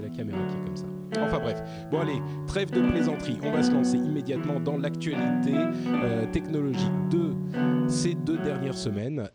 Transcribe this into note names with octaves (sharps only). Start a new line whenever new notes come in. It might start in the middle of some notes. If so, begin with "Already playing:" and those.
Already playing: E2 E3
D2 D3 F#3
A2 E3 A3
F#2 D3 F#3
D2 D3 F#3 B3
D4
B3
D4
A3
A2 F#3 B3
E2 E3
E2 B2 F#3 D4
E4
B3
A2 F#3 D4
F#2 D3 F#3
E2 D3 F#3 B3
A2 F#3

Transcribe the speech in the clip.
la caméra qui est comme ça. Enfin bref. Bon allez, trêve de plaisanterie. On va se lancer immédiatement dans l'actualité euh, technologique de ces deux dernières semaines.